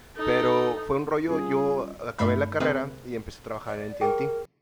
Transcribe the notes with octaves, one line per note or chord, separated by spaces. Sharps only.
D#4 A4
G3 C#4 F4 G#4
G2 A3 D#4 E5 F5 B5
C3 A#3 C4 G#4 B4 C5
D5
G4 G#4 A#4 G5